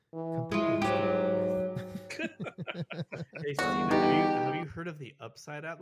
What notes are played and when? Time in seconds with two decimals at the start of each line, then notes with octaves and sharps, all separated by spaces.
0.13 E3
0.52 G#3 E4 F4
0.82 G#2 F#3 G4
3.59 G1 E2 F#4
3.91 B2 D#4 G4